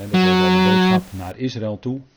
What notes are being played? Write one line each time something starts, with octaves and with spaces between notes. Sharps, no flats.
F#3